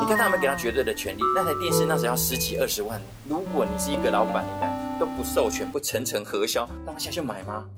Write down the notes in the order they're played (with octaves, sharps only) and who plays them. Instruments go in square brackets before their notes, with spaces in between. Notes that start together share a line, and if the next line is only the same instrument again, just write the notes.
[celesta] A#6
F#4 D6 E6
[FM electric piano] E3 A4 B4
[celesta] D#7
[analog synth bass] F#3 [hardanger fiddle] D4
[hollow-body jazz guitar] E4 C#5
D5 F5 G5
[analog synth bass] C4 [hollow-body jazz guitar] A5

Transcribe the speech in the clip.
你看他有没有给他绝对的权利？那台电视那时候要十几二十万，如果你是一个老板，你敢都不授权不层层核销，让他下去买吗？